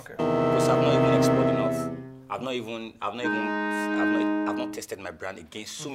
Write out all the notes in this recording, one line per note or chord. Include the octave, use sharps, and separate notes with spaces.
E2 C3 D#3 E5
G#3 D#4